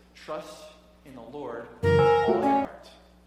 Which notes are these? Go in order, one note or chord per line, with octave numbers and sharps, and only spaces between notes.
F#2 C#3 E3 A#4
C5 G#5 E6
A3 F4 F#4
C#4 D5 G#5